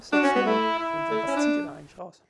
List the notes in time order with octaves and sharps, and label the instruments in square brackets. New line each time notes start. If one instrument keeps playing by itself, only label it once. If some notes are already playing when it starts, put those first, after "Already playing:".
[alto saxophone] D4 [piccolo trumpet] F#4
[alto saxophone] C#4
B3
[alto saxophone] A3 [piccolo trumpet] E4
[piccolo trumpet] E4
[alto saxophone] A3
C#4
D4